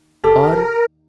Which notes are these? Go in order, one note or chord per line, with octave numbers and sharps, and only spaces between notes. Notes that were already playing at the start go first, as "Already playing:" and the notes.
F#1 G4 A4 A#4